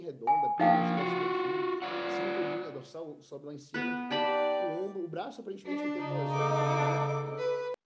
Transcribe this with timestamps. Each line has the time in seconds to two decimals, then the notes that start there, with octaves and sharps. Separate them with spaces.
0.27 G#5
0.60 F3 A#3 D#4 F5 G5
0.97 F4 F#4
1.82 F4 D5 F#5
3.74 B3 B4
4.11 D#4 G4 D5 G5 A5 B5
5.66 D4
5.99 C#3 D#4
6.33 B3 A4 D6
7.38 B4